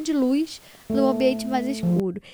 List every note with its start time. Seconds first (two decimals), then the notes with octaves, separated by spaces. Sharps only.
0.90 A3
1.83 F3